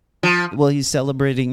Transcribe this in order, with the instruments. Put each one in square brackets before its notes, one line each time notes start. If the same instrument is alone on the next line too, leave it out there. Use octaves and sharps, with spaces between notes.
[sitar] F3